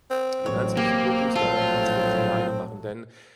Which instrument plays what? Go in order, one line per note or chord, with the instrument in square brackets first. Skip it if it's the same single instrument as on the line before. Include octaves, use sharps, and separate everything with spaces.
[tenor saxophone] C4
[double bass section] A1 F#3 [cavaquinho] C#5
[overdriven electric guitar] A#3 [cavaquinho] G4
[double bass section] A#1 A2 F#3 [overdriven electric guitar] F4 [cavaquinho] A4